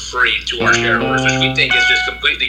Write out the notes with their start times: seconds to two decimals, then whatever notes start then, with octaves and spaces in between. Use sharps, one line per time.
0.61 A#2
1.01 C3
1.71 F#5